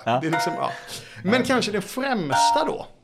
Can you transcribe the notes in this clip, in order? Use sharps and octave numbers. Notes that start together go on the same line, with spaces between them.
B4 F5 A#5
D4 F5 G5 A#5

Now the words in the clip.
Ja. Det är liksom, ja. Men kanske det främsta då.